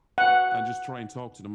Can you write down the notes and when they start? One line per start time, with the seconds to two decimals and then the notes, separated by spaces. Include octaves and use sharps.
0.18 F#5